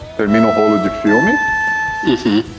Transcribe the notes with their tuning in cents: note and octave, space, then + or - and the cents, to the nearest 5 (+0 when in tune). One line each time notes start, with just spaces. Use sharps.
E5 +10
A5 -15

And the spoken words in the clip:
termina o rolo de filme, Uhum.